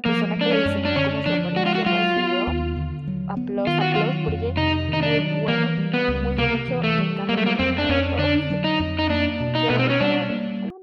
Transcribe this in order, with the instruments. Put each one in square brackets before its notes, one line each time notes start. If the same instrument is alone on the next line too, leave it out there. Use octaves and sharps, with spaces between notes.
[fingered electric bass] F3 [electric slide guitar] A#3
[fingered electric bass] G#3 [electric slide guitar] D4
[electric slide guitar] C#4
[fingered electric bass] F#2
[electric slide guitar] D4
[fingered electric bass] D3 [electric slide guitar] C#4
[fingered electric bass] F3 [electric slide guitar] D4
[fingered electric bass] G#3 [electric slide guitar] F#4
[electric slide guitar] F4
F#4
[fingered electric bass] F#3 [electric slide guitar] F4
[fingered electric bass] B3
D#2
D3
F#3
B3
[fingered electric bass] D#3 [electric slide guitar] F4
[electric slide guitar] F#4
[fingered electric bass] F#3 [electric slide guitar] F4
[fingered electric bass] F2
[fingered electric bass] C3 [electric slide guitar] D#4
[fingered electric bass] D#3 [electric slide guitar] D#4
[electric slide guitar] D4
[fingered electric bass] F#3
[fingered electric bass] E3 [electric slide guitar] A#3
[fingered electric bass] G3
[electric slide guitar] B3
[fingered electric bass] C#2
[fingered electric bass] C3 [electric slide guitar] A#3
[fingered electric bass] E3
[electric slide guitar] A3
[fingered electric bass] G3
[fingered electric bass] F#3 [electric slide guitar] A#3
[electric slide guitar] A3
A#3
[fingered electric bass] F2 [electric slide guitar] C4
[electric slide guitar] D4
[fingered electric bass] F2 [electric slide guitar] C#4
[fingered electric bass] D3 [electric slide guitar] D4
[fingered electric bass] F#3
[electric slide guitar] D#4
[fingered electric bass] F2
[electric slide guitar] D#4
[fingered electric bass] A#3 [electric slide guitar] D4
[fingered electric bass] B2
[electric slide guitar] D#4
[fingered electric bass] B2 [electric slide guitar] B3
[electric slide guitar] C4
C#4
[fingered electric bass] G3 [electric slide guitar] D4
[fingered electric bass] A#3